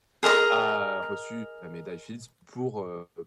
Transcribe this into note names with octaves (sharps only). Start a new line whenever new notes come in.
G#4 A#4 D#5 A#5